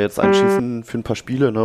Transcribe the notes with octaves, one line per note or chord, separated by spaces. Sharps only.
G3